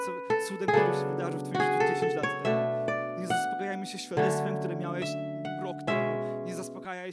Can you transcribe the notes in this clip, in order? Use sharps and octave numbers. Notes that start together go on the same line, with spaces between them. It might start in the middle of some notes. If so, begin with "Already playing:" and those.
Already playing: C#4 B4
A4
G#4
C#3 F#3 B3 D4 A4
F#4
G#4
A4
A4
C#5
B2 A3 D4 E5
D5
F#5
D3 F#3 A3 C#4
E5
F#5
B2 G#3 C#4 E5